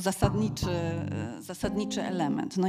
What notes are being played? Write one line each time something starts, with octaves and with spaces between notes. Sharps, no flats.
A#2 D3 F3 G3
G2 D3 F3
G#3 A#3 C4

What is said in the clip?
zasadniczy, e, zasadniczy element. No